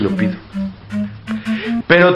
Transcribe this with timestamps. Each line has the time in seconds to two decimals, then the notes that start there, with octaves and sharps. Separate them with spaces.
0.08 G3
0.16 F#3
0.53 G3
0.91 G#3
1.27 A3
1.46 A3
1.65 A#3